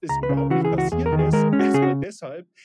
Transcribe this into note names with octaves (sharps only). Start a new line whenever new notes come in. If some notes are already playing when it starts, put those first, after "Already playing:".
C#2 A#5
B4
C#3
A#4
E3 F#4
G#4
C#2
F#4
E2 G#4
A#4
D#3
G#4
G#3 A#4
C#4
F#4
C#3 G#4
F#4